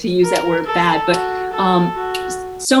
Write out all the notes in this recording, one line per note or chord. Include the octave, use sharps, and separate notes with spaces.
A#4
A4
F#4
A4
F#4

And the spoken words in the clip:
to use that word bad, but um, so